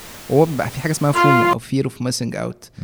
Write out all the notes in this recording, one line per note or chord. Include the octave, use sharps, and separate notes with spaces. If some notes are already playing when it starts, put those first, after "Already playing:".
F4